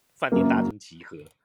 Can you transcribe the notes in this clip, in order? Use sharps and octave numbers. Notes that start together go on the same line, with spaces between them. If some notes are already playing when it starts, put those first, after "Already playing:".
F#2 C#3 F#3 A#3